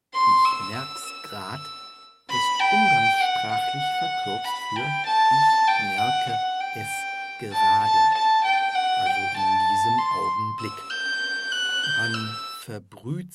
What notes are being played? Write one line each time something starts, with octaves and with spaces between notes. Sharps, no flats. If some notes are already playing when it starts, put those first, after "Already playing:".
C6
E6
E6
E6
B5
G5
F#5
F#5
B5
G5
A5
G5
F#5
F#5
G5
A5
A5
A5
G5
F#5
G5
A5
C6
E6
G6
F#6
G6
E6